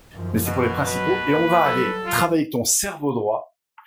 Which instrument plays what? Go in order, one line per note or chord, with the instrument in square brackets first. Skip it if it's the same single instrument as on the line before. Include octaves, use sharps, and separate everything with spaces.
[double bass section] F#2 D#3 F3
[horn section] B2
[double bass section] F#3 [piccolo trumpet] B4
[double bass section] A#3
[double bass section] F#3 G3 [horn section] A4
[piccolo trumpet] F4